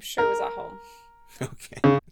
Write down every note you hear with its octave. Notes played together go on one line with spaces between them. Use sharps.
A#4
C#3